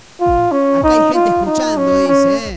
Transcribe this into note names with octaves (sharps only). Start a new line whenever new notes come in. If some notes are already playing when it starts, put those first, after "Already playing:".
F4
C#4
D#4
F4
D#4
C#4
C#4